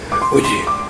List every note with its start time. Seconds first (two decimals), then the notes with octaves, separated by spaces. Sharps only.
0.12 D6
0.22 C6
0.44 C6
0.67 D6